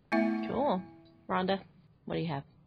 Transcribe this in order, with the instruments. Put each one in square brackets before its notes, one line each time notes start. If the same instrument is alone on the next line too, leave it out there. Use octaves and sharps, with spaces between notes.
[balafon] A3 B3 E4 E5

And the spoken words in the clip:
Cool. Rhonda, what do you have?